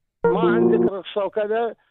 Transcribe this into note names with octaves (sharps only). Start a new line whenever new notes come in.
F3 A#4
F4
A#3
F#4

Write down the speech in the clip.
ما عندك رخصة وكذا